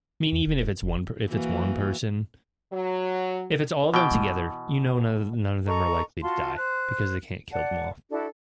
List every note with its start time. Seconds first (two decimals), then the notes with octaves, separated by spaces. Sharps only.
0.32 E2
0.47 E1
0.82 F#1
1.28 E3 A#3 F#4
2.73 F#3
3.94 B2 E3 G5
5.67 A4 D#5 A#5 C#6
6.21 F4 F#4 A5 C6
6.56 C5 F#6
7.51 D5 F#5 A5
8.10 D4 E4 F#4 A4